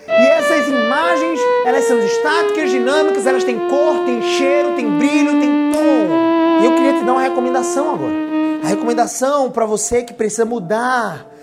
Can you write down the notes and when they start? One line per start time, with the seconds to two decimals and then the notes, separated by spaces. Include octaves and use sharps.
0.10 E5
0.42 D5
0.73 D5
1.05 C5
1.36 B4
1.69 A#4
2.31 G#4
2.63 F#4
2.94 G4
3.26 F#4
3.58 F4
4.20 F4
4.84 D4
5.79 D#4
6.11 E4
7.05 F4
8.00 D#4
8.32 D#4
8.62 D#4